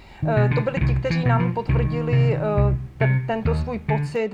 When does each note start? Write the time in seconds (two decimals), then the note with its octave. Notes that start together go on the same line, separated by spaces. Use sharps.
0.22 D#3
0.37 B2
0.51 D3
0.77 E3
0.81 C2 D#3
1.10 E3
1.25 B2
1.40 F3
1.69 C2 D#3
2.12 C3
2.57 C2
3.01 C3
3.45 D#2
3.88 D3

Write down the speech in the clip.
Eh, to byli ti, kteří nám potvrdili eh, ten, tento svůj pocit.